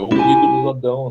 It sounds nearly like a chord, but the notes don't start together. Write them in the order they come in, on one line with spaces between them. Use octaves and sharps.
E4 G4 G#5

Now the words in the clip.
o ídolo do Adão,